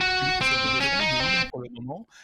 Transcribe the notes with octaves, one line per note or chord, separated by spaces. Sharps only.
F#4
C4
C#4
D#4
C4